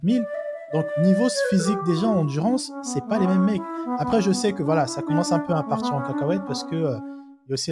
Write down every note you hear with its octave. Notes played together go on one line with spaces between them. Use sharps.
D5
D5
E5
D5
E5
D5
D5
C#5
B4
A4
G4
F#4
E4
F#4
E4
D4
C#4
B3
A3
B3
C#4
E4
B3
B3
C#4
B3
C#4
C#4
D4
E4
D4
D4
C#4
A3
B3
C#4
D4
D4
C#4
B3
C#4